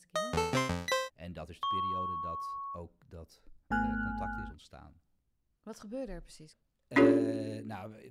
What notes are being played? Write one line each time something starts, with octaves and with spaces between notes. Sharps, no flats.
D#5
E2 A4
C3 C4 C6
F2
C5 B6
C#6
G#1 A3 B3 G#5 F6 F#6
C#4 D4 F4 G4 A4 C#5